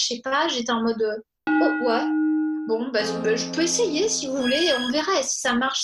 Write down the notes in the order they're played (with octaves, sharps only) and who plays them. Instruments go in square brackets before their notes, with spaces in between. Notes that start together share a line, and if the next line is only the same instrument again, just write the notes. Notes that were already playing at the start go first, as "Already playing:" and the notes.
[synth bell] D#4
[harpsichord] F2 G#2
[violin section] G#6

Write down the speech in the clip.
sais pas, j'étais en mode oh ouais bon bah, bah, je peux essayer si vous voulez on verra et si ça marche